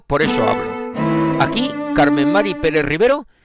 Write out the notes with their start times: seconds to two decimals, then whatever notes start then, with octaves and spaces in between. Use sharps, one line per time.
0.23 B3 A4
0.95 D#3 A3 C4 E4 B4 C#5
1.56 D4